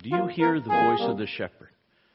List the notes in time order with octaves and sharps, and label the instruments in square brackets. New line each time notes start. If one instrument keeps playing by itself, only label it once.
[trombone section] G2 F3 A#3 F4
F2 E3 A#3 A#4
F2 E3 G3 A#3 G#4
C3 G3 A#3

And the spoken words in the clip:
Do you hear the voice of the shepherd?